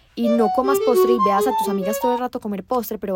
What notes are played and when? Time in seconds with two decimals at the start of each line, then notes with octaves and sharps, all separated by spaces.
0.23 D5
0.39 F#5
0.63 G4
0.80 A4
0.93 F#4
1.06 F#4
1.18 C6
1.37 G#4
1.50 A5
1.65 G4
1.81 C#5
2.02 A#5